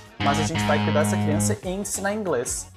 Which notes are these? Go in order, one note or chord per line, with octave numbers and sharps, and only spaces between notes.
G#2
G#2